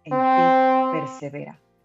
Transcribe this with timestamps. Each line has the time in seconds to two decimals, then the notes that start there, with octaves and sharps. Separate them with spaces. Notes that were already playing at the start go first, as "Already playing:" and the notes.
0.12 C4